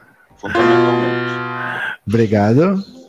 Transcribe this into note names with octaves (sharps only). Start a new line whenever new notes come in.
B2 F4